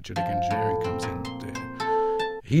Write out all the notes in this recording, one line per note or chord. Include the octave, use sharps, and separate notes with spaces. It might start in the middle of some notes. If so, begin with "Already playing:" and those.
F3
A2
C4
A#2
C6
C5
A4
A5